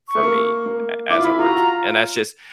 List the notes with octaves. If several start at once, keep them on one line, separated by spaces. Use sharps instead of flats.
C#6
A3
A#3
A#3
E4 D6
F4
E4 B5
F4 A#5
F#4
F4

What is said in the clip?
for me as a rookie. And that's just